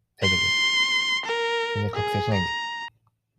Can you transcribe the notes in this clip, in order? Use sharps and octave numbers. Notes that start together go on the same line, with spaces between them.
C6
A#4
G#4
A#5